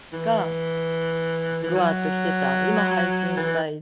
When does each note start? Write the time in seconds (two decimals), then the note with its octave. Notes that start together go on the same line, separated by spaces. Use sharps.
0.13 E3
1.63 E3
1.75 F#3
3.37 E3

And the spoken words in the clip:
がぐわっと来てた。今配信したい。